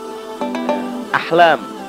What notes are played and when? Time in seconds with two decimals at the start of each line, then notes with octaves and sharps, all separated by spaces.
0.41 B3 D4
0.55 E4
0.69 D4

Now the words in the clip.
eh, ahlam,